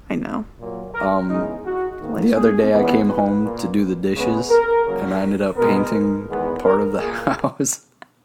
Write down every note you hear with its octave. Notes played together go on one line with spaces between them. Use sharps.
A#2 F#3 A#3
A#4
C#3 E3 G#3 B3 D#4
F#4
G#2 D#3 A#3
G#4
C#3 E3 G#3 B3
B4
A#2 A#3
C#3 G#3 B3
A#4
C#3 F#3 A#3
B2 G#3 B3 A#4
E2 D#3 G#3 B3
A#4
A#2 A#3 G#4